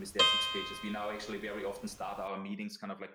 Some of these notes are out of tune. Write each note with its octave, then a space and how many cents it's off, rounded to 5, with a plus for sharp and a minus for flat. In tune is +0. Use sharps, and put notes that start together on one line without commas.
C5 +0 D#5 +15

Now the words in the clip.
with their six pages we now actually very often start our meetings kind of like